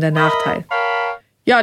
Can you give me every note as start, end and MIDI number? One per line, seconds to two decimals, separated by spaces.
0.15 0.54 70
0.15 0.54 75
0.15 0.54 76
0.15 0.54 83
0.71 1.11 70
0.71 1.11 73
0.71 1.11 77
0.71 1.11 79
0.71 1.11 81
0.71 1.11 83